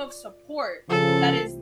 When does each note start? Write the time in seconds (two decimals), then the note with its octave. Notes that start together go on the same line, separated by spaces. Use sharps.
0.90 C#3 F3 A4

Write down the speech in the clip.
of support that is